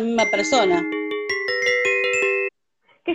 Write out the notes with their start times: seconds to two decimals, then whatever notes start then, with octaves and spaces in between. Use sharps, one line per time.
0.18 G#4 C7
0.37 D#4
0.56 G#4
0.73 D#4
0.92 G#4
1.11 G#4
1.30 G4 B6
1.48 B4 A#6
1.62 C7
1.66 B4 B6
1.85 G4 D#7
2.04 B4
2.13 E7
2.22 G4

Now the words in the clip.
misma persona. ¿Qué